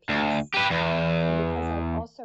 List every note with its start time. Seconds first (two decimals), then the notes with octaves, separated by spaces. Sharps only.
0.09 D2
0.54 G4 B4
0.71 E2